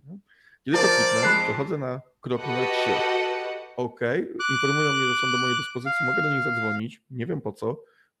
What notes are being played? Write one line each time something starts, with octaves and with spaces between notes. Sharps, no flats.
F3 A#4 C5 D5 A5
F2 G#3 A5 B5 F#6 C7
F#4 G4 A4 B4 D#5 F#5
D6 F#6
F5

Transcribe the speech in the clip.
Nie? Kiedy to kliknę, przechodzę na krok numer 3. OK, informują mnie, że są do mojej dyspozycji, mogę do nich zadzwonić, nie wiem po co.